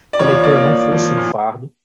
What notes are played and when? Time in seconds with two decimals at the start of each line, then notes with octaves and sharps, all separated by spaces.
0.13 D5
0.19 F3 C#5
0.43 A#3 D5
0.68 F3
0.92 F3
1.17 A#2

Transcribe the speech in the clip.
Que a leitura não fosse um fardo.